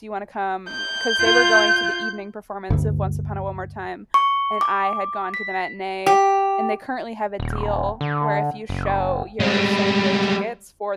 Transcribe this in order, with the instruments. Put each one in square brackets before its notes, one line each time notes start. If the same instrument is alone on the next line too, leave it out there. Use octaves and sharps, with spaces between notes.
[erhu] G6
[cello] F4
[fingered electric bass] G1 D2
[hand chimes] C#6
D6
B6
[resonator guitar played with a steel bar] G4
[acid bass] D#1
D3
F#1
[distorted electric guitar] G3 G#3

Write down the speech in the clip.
You want to come?" Because they were going to the evening performance of Once Upon a One More Time, and I had gone to the matinee. And they currently have a deal where if you show your same day tickets for